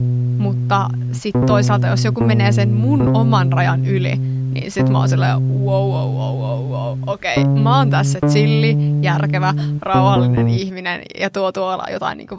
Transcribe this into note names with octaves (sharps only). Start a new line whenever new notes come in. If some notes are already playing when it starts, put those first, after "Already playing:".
Already playing: B2
B2
C3
B2
A#2
B2
C3
C3
C#3
D3
C3
B2
A#2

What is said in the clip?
mutta sitten toisaalta, jos joku menee sen mun oman rajan yli, niin sit mä oon silleen, wow, wow, wow, wow, wow. okei, okay, mä oon tässä chilli, järkevä, rauhallinen ihminen ja tuo tuolla jotain niin kuin